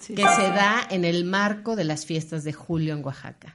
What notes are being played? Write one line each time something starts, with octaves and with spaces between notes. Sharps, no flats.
F5 G5 D6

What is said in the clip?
que se da en el marco de las fiestas de julio en Oaxaca.